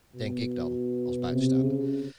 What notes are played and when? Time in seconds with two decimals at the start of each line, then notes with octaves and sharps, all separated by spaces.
0.15 B2
1.33 C3
1.62 C#3